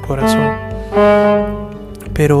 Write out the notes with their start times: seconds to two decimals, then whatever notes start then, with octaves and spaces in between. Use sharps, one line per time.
0.21 A3
0.94 G#3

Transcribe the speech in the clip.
corazón pero